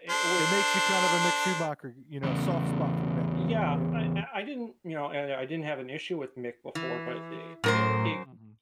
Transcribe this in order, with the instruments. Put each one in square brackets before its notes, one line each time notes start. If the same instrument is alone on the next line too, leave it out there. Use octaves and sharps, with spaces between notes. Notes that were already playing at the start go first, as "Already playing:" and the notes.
[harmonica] D4 A4 C5
[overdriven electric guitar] E2 C#3
[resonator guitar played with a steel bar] E3
[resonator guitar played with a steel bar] F#2 A#4 C5 [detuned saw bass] A2